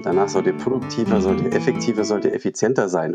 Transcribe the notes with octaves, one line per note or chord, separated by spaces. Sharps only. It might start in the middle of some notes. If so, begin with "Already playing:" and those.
Already playing: A3
D3
A3
D2
D3
G3
A#3
E3
A3
E4